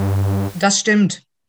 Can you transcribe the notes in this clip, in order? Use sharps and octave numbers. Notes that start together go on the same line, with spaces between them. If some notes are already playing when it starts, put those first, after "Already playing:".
Already playing: G2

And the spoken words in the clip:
Das stimmt.